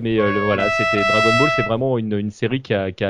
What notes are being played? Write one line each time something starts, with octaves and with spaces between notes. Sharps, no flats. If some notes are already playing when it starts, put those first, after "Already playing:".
C#5
E5
E5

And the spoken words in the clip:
Mais le- voilà, c'était Dragon Ball, c'est vraiment une, une série qui a, qui a